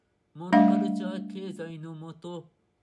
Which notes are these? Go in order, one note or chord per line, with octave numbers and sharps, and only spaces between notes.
G3 A3 D4 E5 F5